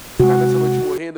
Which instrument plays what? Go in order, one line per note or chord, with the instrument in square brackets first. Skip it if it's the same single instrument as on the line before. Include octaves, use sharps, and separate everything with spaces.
[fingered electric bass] C3 G#3 [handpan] F#4